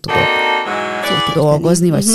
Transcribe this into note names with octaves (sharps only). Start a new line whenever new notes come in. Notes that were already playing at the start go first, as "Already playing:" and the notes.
A#3 C4 D4 D#4 F#4 A4
G#2 B2 E3 F#3 G#3
E3 B3 G#4 D5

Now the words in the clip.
tudok szót dolgozni, vagy uh-huh.